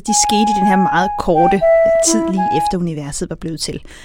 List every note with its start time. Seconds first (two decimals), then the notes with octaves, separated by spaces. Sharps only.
0.08 G#5
1.35 G5
1.61 E5
2.06 E4
2.37 G#5